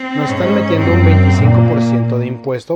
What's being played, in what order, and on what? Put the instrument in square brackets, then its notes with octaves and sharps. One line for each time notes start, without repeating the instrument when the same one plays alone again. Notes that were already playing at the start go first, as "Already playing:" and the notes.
Already playing: [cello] C4
[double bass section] G#2 [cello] C#4
[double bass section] F#2 [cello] C4
[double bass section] A#2 [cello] A#3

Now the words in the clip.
nos están metiendo un 25% de impuesto.